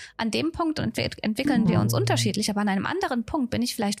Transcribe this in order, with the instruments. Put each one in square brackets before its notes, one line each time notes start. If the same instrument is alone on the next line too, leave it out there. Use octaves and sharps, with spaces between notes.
[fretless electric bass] D4
G3
F3
A#2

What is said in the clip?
an dem Punkt entwickeln wir uns unterschiedlich, aber an einem anderen Punkt bin ich vielleicht